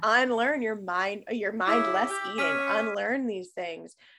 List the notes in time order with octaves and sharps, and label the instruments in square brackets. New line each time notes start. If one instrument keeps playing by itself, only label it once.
[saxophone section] C#3 E4 [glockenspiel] D6 E6 B6
[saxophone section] G4
[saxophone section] C#4 [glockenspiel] F6 B6 D#7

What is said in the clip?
Unlearn your mind, your mindless eating, unlearn these things,